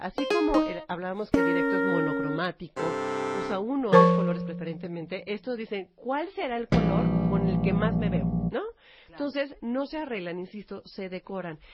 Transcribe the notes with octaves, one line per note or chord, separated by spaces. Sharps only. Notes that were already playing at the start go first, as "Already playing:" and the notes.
C5
G#4
D#4
C#4 A#4
G2 C3 A4
F3 A#4 C5 A5 C#6
A#1 E3 G3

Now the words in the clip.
Así como el- hablábamos que el directo es monocromático, usa uno o dos colores preferentemente, estos dicen, ¿cuál será el color con el que más me veo? ¿No? Entonces, no se arreglan, insisto, se decoran.